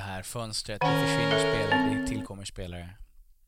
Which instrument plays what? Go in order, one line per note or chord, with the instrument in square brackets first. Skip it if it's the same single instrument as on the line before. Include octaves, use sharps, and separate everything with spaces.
[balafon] D#3 F#5 [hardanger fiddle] C#4 A#4
[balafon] A4 E5
C4